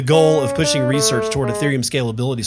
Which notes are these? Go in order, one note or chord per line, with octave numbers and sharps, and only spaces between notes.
C#4
D4
A3
G#3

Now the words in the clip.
goal of pushing research toward Ethereum scalability